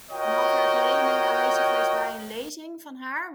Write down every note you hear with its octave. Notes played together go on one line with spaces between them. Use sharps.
F4 F#4 A#4 C#5 D#5 G5